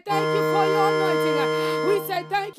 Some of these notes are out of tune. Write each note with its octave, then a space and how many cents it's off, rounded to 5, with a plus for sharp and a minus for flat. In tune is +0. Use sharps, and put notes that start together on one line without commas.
D#3 +0 C6 +0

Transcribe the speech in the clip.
thank you for your anointing. We say thank